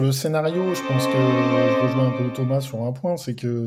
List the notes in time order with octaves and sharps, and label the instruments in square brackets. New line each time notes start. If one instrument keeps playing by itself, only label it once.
[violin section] C4 C#4 A4 C5 D#5 D6